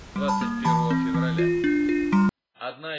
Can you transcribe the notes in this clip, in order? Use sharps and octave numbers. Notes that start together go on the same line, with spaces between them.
G3
A5 B5
A#3
E3 A5 B5
C4
E3
F4
D4
F4
G3 A#5 C6